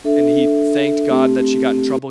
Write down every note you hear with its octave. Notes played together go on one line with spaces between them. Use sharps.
D4 A4 E5
A3 C4 G4